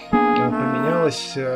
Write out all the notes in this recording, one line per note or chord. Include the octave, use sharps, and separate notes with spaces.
A#3 B3 D4 G#4
A3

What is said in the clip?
э, поменялось